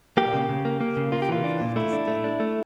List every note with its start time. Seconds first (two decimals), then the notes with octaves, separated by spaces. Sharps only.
0.17 A#3 G4
0.34 C#3
0.49 C#3
0.65 A#3
0.81 A#3
0.97 C#3
1.12 A#3 F4
1.22 G4
1.29 E3 F4
1.44 D4
1.61 A#2
1.76 A3 E4
1.93 D4
2.08 A3
2.24 D4
2.40 A3